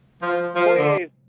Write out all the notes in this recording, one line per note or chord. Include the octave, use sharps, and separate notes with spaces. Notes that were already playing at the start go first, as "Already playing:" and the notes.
F3
F3
D3